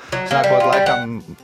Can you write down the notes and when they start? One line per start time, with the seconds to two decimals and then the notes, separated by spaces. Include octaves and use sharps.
0.12 F#3
0.31 A#3
0.44 G3
0.60 F4
0.73 G3
0.86 F#5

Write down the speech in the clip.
sākot laikam